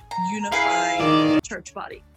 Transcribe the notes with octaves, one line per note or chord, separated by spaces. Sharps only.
A#5
E4 G#4 B4 F5
D#3 D5